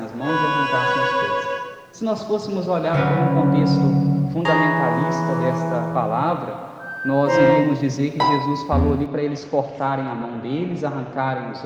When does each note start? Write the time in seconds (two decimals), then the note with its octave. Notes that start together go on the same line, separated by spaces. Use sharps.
0.23 B4 C#5
2.93 D2 C#3 F#3 B4
4.45 E3 G#4 C#5 A#5
6.80 G6
7.26 E3 C5 A#5
8.20 B5
8.72 E2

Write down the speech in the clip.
as mãos e arrancassem os pés. Se nós fôssemos olhar por um contexto fundamentalista desta palavra, nós iríamos dizer que Jesus falou ali para eles cortarem a mão deles, arrancarem os